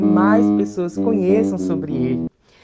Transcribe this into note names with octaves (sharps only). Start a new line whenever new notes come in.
G#2
G2
G2
F#2
E2